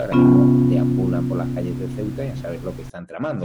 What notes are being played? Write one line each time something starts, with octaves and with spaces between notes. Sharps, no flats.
C3 B3 C#4 F4